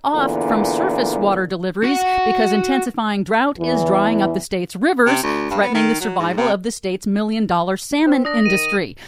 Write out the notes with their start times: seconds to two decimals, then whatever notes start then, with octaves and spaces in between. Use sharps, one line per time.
0.14 E2 A#2 D3
1.84 F#4 F#5
3.59 E2 E3
5.07 C3
5.23 D2
5.51 G2
5.63 B3
5.74 D#3
6.01 F#3
6.19 G#2
6.37 C3
8.06 C4
8.25 D4 D#6 A#6
8.45 D#3 D#7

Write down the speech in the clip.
off from surface water deliveries because intensifying drought is drying up the state's rivers, threatening the survival of the state's million dollar salmon industry.